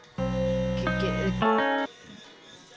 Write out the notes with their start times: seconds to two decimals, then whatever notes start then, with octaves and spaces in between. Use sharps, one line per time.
0.18 A#1 B2 F#3 C4
0.87 D#4
1.42 A3 A4 C#5 F5 G#5
1.58 C#4 D#4